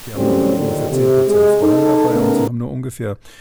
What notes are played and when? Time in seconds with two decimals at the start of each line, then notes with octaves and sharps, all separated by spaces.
0.17 C#2 A2 F#3 G3 C4 C#4
0.57 A#1 D#2 D3 D#3
0.90 C3
1.27 G#3
1.62 D#4 A4
2.09 C#3 A3 B3 A4 A#4